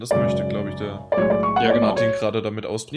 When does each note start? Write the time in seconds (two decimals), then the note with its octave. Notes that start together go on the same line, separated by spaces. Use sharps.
0.11 G#1 F#2 C#3 D5
1.12 D5
1.17 B1 A2 G#3 C#5
1.30 D5
1.43 C#6
1.56 F#5
1.65 C#5
1.70 D5
1.96 C#5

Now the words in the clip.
Das möchte, glaube ich, der ja, genau. Martin gerade damit ausdrücken.